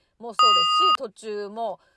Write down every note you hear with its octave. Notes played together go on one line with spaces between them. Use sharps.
D#6